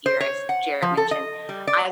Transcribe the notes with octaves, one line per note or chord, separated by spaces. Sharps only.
C5
C#5
F#5
F3
A4
D#5
G3
D5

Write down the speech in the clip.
year, as Jared mentioned, I